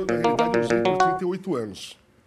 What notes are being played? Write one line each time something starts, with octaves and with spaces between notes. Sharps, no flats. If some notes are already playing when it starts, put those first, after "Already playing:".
A#2
A#3
A#3
A#2
A#2
F#3
F#4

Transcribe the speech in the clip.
Eu, na realidade, usei por 38 anos.